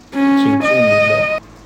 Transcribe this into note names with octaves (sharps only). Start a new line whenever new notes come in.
C#4
D#5